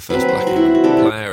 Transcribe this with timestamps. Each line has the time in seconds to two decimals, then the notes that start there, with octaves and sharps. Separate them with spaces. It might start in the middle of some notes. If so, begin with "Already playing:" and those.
0.10 F#3 C4 B4
0.28 C5
0.47 F#4
0.56 E4
0.75 F#4
0.84 C3 G3 D4 A4